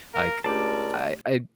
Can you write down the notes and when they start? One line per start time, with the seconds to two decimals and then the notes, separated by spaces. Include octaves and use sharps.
0.14 A#3 A#4
0.44 C#2 A3 D4 G4 A#4 D5 A5